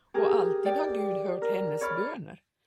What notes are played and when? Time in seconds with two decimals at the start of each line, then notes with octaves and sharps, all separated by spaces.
0.14 G4 G#4 A#4
0.65 D5 G5
1.42 A#4
1.81 C#5 D5 B5 F6